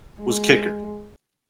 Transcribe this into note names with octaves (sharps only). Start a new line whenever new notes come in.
G#3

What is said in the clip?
was kicker.